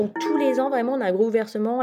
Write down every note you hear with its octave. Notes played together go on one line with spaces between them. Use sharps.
E4
G#4
D#4